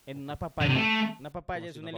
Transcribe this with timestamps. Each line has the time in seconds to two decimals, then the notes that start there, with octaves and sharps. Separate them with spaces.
0.61 D3
0.68 C3
0.75 A3